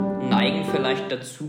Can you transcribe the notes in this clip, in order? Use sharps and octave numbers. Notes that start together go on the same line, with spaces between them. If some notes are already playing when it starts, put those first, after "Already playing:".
Already playing: G3 D4
G3
G4